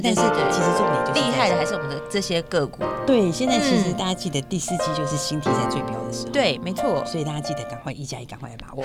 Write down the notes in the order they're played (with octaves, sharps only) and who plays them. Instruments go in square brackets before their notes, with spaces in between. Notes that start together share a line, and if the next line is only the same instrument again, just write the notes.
[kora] F3 A#3 D4 [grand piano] F4 A4
[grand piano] A4
G4 A#4
A4 C5
C5
A#4 D5
C5 D#5
A#4 D5
[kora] A#2 A3 D#4 G4 [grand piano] C5 D#5
[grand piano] D5 F5
F5
C5 D#5
[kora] A#2 A3 C4 G4
[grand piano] D5 F5
D5 F5